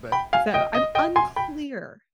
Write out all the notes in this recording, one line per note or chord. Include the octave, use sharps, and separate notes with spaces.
G5 B5
F5 G#5
D#5 G5
D#5
D#5 G5
G#5 C6
G5 B5